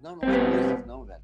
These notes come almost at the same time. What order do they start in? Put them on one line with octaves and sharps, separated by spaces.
C4 G3 B3 B2